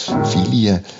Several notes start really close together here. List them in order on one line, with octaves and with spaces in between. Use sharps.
F#3 A2 D#3 G#3